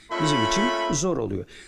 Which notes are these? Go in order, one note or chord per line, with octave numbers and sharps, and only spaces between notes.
A#2 A3 C#4 E5 B5